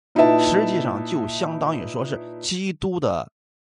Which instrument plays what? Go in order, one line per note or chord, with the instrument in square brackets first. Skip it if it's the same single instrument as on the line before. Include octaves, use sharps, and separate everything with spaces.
[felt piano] A#2 D#4 E4 B4 E5 A5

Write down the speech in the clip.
实际上就相当于说是基督的